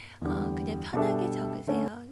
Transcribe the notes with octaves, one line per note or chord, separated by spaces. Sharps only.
E2 D3 G3
B2 G3 D4 A4 E5
D3 A3 C#4